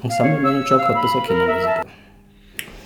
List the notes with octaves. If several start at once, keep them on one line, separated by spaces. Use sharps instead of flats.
F5
C#5
E6
F5
B5
A#4
E5
A5